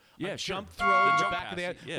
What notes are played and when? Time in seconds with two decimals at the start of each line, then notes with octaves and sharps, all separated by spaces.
0.80 F5 C#6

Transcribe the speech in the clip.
Yeah, a jump throw The to the jump back of the head, yeah.